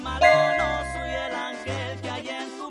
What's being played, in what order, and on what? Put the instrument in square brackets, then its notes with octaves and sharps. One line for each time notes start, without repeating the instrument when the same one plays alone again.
[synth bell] D#5 F5 C6 G#6 B6 C7